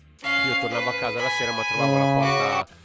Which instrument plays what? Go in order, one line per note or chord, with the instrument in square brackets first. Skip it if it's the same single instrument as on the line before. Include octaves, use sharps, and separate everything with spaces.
[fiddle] C#4 F5
B4
G#5 B5
[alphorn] C#3
[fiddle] F#4 D6